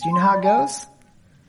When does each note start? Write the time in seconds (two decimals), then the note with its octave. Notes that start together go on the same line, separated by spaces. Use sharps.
0.01 G#5
0.12 C6
0.22 B5
0.33 D5
0.43 G#5